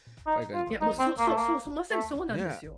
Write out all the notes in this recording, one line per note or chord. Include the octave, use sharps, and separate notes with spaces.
D#4
F4
D#4
C4
A#3
A3
A#3
A3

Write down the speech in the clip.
海外の方いやもうそうそうそうまさにそうなんですよ。